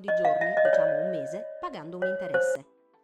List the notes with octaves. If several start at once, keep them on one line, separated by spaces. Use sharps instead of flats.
D#5
F5
E5
D#5
C#5
D5
C#5
C5